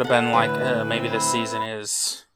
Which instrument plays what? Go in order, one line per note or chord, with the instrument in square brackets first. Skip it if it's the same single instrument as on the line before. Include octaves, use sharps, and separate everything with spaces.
[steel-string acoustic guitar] A4 [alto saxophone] F#5
[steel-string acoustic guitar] A2 D3 E3 [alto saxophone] B4
[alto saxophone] C4
[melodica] E4 B4